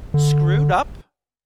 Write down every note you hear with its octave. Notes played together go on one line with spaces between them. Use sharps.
D3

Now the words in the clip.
screwed up.